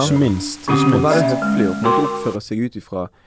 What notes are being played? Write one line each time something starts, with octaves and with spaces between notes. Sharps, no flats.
D4
D3 C4 C#4 G4 F#5 D6
A#3 C#4 D5 E5
G#3
F#4 A#4 G5 C6 D6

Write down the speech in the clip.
ikke minst. Ikke Å være høflig og på en måte oppføre seg ut ifra